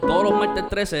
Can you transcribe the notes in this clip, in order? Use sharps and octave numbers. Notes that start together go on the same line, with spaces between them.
A3 C#4 E4 B4
G#4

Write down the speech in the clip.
todos los martes 13